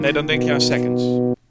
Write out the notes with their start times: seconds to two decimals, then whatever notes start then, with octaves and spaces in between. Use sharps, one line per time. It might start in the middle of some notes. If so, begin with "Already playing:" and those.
Already playing: D#3 A#3 F4
0.29 B2